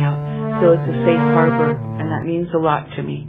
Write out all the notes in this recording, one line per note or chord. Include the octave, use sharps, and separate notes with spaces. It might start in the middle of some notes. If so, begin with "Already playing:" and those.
Already playing: D3
A3
D3
C3 A#3
D3
C3
A2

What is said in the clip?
out. So it's a safe harbor and that means a lot to me.